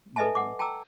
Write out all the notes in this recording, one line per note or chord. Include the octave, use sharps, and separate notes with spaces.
A4 B4 D#5 E5 G#5 A5
F#5 D6
G5 A5 A#5 D6 E6